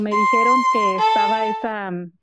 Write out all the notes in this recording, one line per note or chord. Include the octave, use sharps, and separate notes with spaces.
C6
A4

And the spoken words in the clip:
me dijeron que estaba e,